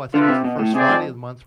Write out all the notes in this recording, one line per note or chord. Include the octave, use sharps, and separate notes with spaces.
D3 F4 B4 E5
C3
B2
A2
C3 C4 G#4 D5
F2